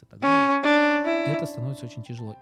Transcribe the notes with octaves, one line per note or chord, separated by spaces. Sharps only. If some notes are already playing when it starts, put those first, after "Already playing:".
C#4
D4
E4